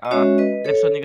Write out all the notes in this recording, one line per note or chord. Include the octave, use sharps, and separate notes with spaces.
D#5
G#3 C#4 F#4 C#5 E5
B4 D#5
A4 C#5